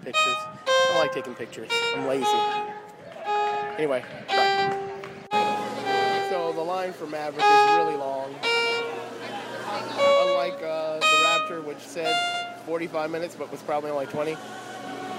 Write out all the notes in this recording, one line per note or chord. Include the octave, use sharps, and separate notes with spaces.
D#5
C5
A#4
G#4
G#4
G4
G#4
G4
G#4
A#4
C#5
D#5
F5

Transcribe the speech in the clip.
pictures. I don't like taking pictures. I'm lazy. Anyway, bye. So, the line for Maverick is really long. Unlike uh, the Raptor, which said 45 minutes but was probably only 20